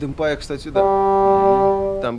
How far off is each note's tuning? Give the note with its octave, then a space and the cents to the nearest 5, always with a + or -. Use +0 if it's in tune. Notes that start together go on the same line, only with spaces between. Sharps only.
G3 -5